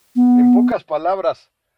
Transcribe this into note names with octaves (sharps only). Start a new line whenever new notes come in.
B3